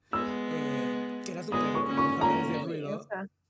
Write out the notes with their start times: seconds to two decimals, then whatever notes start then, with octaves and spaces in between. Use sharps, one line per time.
0.13 G#3 B3 E6
1.51 G#3 B3 D#6
1.75 C#6
1.86 A#3 C#4
1.98 C#6
2.21 A#3 C#4 A#5